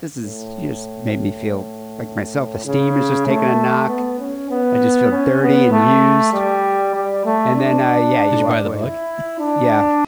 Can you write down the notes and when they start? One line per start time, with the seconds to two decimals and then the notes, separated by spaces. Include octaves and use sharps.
0.21 A2
2.66 C#3
3.28 A3
3.88 B3
4.19 C#4
4.50 B3
5.12 C#4
5.42 B3
5.72 A3
6.33 G3
6.95 G3
7.25 A3
7.56 D4
8.79 E4
9.40 D4